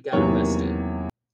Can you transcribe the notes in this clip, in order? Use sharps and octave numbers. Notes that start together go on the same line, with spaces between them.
E2 C3 D#3 F#3 A#3 C#5